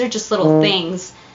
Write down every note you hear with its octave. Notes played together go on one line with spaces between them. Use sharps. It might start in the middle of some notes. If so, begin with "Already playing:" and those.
D#3